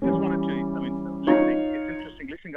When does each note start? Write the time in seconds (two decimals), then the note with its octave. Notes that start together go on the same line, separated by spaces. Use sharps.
0.02 E3 G3 C#4
1.27 D#4 F4 C#5